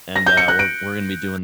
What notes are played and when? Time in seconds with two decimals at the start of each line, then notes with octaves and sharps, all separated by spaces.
0.16 A#6
0.27 G6
0.37 C#7
0.48 F#6
0.59 D7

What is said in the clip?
and uh, we're we're going to be doing